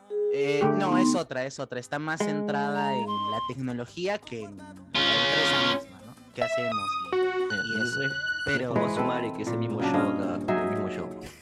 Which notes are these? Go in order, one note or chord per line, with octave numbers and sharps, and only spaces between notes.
G#4
D3 A3 G4
B3 D#4 C6
G#3
A#5
C6
C#4 F4
E5
D#6
F#4
F#6
F#6
E3 G#3 B4
C4 A4 B4
A#2
C#3 F#3 D4
G2 C#4 D#5 F5
F#3 D#4 G#4 E5